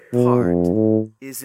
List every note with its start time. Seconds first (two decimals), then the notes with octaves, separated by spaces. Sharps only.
0.13 B2
0.43 F2
0.73 A2